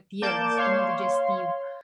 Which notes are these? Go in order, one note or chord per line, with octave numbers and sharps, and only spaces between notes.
A#3 D5 A5 D6 G6 E7
C#5 F5 C6